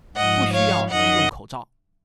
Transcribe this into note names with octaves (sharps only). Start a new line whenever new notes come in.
G#2 F3 D#5 F#5
C#5 F5
F#2 D#3 F#3 D#5 F#5